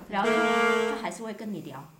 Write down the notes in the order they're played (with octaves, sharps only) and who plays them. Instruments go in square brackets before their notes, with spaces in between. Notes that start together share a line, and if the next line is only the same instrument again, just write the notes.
[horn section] A3 A#3